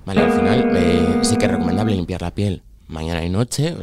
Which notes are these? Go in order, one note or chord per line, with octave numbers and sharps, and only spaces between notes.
G#3 A#3 B3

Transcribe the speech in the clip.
Vale, al final eh, sí que es recomendable limpiar la piel mañana y noche, o